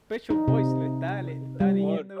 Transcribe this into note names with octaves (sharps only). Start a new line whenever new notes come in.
D#4
C3
G3